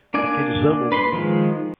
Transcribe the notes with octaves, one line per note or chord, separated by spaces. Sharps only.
A#3 D4 D5 G#5
B4 B5 C6
D#3 F3 G#3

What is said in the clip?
porque eles amam o Guilherme.